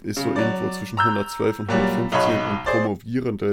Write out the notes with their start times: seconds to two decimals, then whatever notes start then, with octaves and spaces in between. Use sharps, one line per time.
0.17 C#3
0.36 F#3 D5
0.97 A#5 E6 G6
1.69 A#2 F#3 G3
2.12 B1 D#4 F#4 C#5 B5
2.66 G#4 C5 D5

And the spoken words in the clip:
ist so irgendwo zwischen 112 und 115 und Promovierende